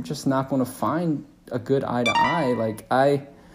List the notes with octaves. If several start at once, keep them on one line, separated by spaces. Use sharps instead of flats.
D6
A#5
B5